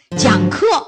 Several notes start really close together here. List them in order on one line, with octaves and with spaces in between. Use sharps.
F3 D3 G#2 F#3